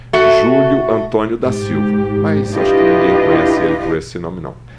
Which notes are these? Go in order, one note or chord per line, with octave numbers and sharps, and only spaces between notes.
A3 F#4
G#2 G4
D4 E4 F4 G4 B4 D#5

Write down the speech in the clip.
Júlio Antônio da Silva. Mas acho que ninguém conhece ele com esse nome, não.